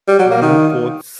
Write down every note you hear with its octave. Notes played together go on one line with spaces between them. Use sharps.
G3
F#3
A#3
D#3